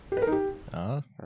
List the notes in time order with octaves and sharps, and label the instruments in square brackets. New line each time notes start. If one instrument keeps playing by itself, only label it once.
[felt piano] G4
B4
A#4
D#4
G4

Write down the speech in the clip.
Ja, Ja.